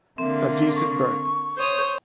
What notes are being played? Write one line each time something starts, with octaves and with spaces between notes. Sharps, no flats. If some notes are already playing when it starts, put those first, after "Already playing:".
D3 A#3 C4 E5
C#6
C5 C#5 D#6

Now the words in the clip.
of Jesus' birth.